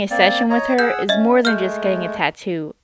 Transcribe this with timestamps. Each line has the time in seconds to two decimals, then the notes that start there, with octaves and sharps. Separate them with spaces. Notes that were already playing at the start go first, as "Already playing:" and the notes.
0.11 A#3 C4 D5
0.50 C#5 D#5 A#5
0.79 G#4 F#5 E6 G6
1.09 C#4 D#5 E5
1.45 G#3 A3 F6 G6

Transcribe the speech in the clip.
a session with her is more than just getting a tattoo,